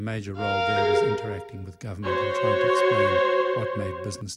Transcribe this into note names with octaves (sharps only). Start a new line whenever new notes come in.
A#4 F5
G4 G#4
F#4 C5 C#5